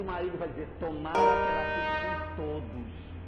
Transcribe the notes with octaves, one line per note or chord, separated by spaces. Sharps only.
G3 D#4 A#4 D5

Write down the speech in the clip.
o marido vai dizer, tomara que ela fique com todos,